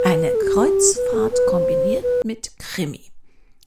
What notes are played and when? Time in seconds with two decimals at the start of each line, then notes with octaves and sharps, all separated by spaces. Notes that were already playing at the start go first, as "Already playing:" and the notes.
Already playing: B4
0.35 A4
0.43 G4
0.96 B4
1.14 A4
1.32 B4
1.50 C5
2.03 B4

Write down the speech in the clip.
Eine Kreuzfahrt kombiniert mit Krimi.